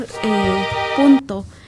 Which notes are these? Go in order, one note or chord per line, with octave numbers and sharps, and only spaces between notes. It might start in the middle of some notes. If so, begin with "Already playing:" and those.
G4 A#4 D#5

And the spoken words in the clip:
eh, punto